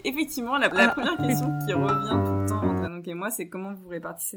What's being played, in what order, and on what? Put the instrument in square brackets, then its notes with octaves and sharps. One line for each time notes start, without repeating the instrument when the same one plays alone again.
[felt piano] F6
D3
C#3
E6
G2
F#2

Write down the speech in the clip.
effectivement, la, la ah. première question qui revient tout le temps entre Anouk et moi, c'est comment vous répartissez